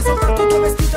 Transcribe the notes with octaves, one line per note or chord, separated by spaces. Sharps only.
B4
A4
A3
G#4